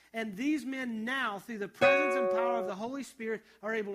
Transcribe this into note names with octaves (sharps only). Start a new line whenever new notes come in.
F#4 C#5 D#6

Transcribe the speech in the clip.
And these men now, through the presence and power of the Holy Spirit, are able